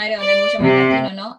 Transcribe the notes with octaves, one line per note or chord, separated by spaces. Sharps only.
D5
C3